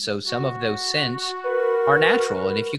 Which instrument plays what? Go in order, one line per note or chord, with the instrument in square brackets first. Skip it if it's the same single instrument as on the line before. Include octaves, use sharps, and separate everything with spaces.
[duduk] F#4
[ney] A#4 [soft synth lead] B4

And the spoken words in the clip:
so some of those scents are natural. And if you